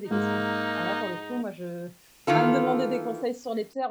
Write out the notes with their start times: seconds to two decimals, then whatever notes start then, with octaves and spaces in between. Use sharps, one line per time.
0.11 G#2 A#3 D#4
2.27 D#3 E3 F4 A4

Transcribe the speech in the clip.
des questions. Alors là, pour le coup, moi, je, à me demander des conseils sur les pierres,